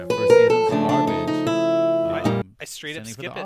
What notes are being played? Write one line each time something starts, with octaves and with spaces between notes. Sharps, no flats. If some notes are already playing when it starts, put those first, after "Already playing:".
Already playing: F3 C#4
B4
A#4
A4
C#3 F3 A3 D4
D4
D#4
D#4
E4
A#2 G3 A#3 D#4